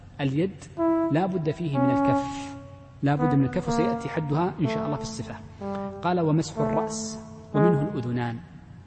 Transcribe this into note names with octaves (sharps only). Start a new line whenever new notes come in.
E4
C#4
B3
A#3
A3
G3
A3
G#3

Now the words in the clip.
اليد لا بد فيه من الكف. لا بد من الكف وسيأتي حدها إن شاء الله في الصفة. قال ومسح الرأس ومنه الأذنان.